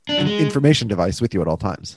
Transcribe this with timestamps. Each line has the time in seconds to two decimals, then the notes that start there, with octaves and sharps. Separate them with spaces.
0.09 D4
0.18 F#3
0.26 G#3